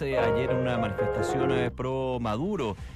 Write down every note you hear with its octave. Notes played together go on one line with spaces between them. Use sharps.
D#5
F#2 C#3 F#3 A#4 C#5
C5 D#5
C#5 F5
G#4 C5
F4 G#4
F#4
G#2 F3 G#3 F4 G#4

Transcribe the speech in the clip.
Eh, ayer una manifestación eh, pro Maduro